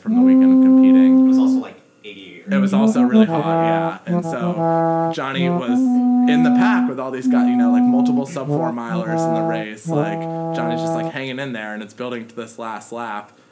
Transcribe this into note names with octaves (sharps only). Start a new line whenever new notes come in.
A3
B3
C4
G3
G3
A3
B3
A3
E3
D3
E3
F3
E3
F3
E3
F3
B3
C4
B3
C4
B3
D3
E3
F3
E3
E3
D3
E3